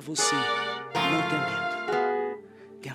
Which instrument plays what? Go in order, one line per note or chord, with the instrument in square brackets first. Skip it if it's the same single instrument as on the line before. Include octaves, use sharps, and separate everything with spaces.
[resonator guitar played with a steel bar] G#4 [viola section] A#4 D5 F#5
[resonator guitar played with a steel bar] G#2 C#3 F3 [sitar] A3 F4 A#4 [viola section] F5
[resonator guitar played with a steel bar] B3 F#4 [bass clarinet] G#4